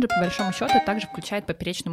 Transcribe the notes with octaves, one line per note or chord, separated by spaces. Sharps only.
F5
C#5
F#5
D#4 G5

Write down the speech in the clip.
же, по большому счету, также включает поперечную